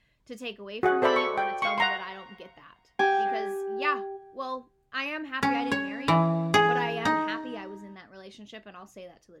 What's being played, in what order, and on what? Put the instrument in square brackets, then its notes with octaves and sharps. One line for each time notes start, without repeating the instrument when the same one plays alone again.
[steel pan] F#4 G#4 F#5
A4 C5 D5 E5 B5
C#6
G5
F5 C#6
F#5 A#5 C6
[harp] G4 G5 G#5
[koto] C#4
C#5
E3
G#4
D#4